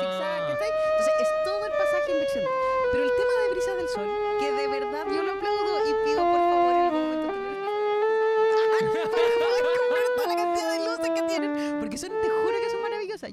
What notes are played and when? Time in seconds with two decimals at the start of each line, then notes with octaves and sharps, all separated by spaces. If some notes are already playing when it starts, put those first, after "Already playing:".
Already playing: C#5
0.23 D5
0.61 D#5
1.72 D5
2.09 C#5
2.46 C5
2.83 B4
3.57 B4
3.95 G#4
5.06 G4
5.43 G#4
5.80 A4
6.18 F4
6.92 D#4
7.29 G4
7.66 G#4
8.02 A4
9.14 A#4
9.52 B4
10.26 F4
10.63 E4
10.99 E4
11.37 D4
12.11 A4
12.49 A#4